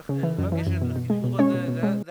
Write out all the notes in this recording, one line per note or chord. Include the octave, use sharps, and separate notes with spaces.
C#3
E3
F#2
E3
F#2
B2
B2
G#3
B2
G#3 C#4 C#5
B2
B2
G#3